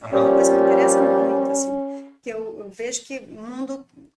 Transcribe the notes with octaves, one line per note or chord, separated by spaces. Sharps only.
A#2 F3 G3 C#4